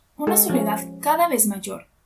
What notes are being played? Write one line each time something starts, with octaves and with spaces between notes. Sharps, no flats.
G#3 G4 A4
F3 C#4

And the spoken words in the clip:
una soledad cada vez mayor,